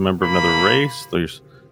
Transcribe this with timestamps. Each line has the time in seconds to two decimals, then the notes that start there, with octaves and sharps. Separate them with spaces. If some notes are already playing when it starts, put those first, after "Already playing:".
0.21 A#3 B5